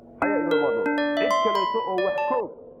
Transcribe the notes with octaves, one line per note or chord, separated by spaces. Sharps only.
D4
A#4
D4
D5
E5
C6
B5
D5
A5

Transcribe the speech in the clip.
Ayaa inoo imaan doonta. Cid kaleeto oo wax ka og